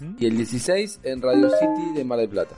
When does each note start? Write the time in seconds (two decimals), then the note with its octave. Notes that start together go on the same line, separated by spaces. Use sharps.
1.33 D4
1.43 C5
1.53 D#5
1.62 D#4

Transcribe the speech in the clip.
Y el 16 en Radio City de Mar del Plata.